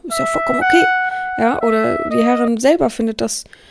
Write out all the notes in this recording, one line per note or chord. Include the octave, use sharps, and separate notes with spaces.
E5
F#5
F#5
E5
D#5